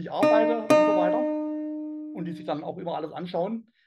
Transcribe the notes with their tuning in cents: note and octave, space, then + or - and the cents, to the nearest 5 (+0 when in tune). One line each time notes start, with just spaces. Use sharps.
D#4 -40
D#4 -35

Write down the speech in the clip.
ich arbeite und so weiter und die sich dann auch immer alles anschauen,